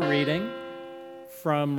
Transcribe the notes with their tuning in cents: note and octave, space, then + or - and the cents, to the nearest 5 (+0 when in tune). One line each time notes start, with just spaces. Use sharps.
C4 +25 F4 -25